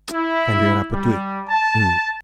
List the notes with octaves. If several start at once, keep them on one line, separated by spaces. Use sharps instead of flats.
E4
G3
A5